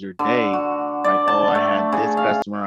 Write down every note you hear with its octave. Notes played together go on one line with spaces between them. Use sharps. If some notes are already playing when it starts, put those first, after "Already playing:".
D3
F#4
D5
A5
A3
C#3
F5